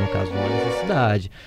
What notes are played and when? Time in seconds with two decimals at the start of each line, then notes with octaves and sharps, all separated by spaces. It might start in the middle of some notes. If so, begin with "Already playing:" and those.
Already playing: D4 A#4 C#5
0.31 A#3 C#4 F#4 B4 D5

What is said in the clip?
no caso de uma necessidade.